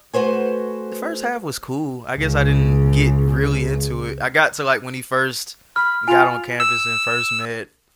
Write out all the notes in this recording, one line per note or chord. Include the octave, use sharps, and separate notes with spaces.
A3 F#4 B4 C5 G#5
C#2 C#3
B5 F6
F4 G#5 F7
E6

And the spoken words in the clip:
the first half was cool. I guess I didn't get really into it. I got to like when he first got on campus and first met